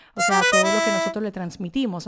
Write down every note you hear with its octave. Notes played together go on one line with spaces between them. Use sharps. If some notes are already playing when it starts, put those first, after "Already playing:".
F5
G4
B4
D#5
E4